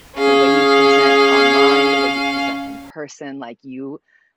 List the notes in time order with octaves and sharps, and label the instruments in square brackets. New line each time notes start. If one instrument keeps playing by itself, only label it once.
[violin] C#4 F5 [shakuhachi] G#4